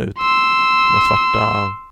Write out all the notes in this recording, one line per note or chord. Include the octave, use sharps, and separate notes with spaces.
C6 E6